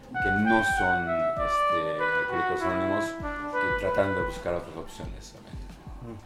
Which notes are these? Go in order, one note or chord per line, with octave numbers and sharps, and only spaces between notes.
F#5
G5
F#5
E5
D5
B4
F#4
E4
D4
B4
B4